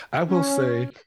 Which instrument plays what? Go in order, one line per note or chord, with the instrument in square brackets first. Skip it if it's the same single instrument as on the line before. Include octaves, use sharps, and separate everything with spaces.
[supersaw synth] C#4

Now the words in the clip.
I will say